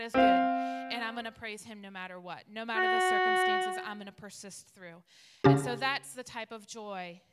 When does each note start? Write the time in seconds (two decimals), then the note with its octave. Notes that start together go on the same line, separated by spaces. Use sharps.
0.14 C4 F5
2.77 F#4
5.44 C#3 C#4 G4